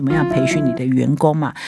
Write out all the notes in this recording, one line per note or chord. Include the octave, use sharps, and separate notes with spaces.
F3 F4
F3 E4
F3 E4